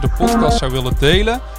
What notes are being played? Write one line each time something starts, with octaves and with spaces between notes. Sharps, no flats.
A#3
A#3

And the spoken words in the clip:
de podcast zou willen delen